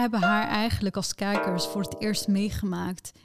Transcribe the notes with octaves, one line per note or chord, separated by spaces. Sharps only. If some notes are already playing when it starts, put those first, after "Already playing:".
F5
D#3 G3 A3